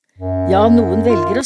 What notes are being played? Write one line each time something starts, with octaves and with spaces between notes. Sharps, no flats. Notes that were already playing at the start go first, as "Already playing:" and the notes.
F#2
F4